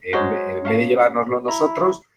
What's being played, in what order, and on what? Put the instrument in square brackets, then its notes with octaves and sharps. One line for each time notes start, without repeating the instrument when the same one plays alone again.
[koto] F#3 G#3 [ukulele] F#4 A#4 C5
[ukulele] C#4 F5 A5
[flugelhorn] E4 [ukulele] A#5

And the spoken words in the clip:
en, vez de llevárnoslo nosotros,